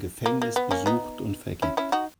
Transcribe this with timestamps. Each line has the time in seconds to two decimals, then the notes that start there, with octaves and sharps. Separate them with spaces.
0.26 A#3
0.42 A#3
0.56 B3
0.71 A#3 C#4
0.86 B3 D#4
1.62 C#4 E4
1.77 C#4 E4
1.92 D#4 F#4